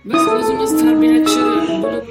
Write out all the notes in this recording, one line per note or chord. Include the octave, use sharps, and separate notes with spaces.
E4 D#6
A4
A4
A4
D#4
D#4
D#4
D#4
G#4 E6
G#4
E4
E4
C#5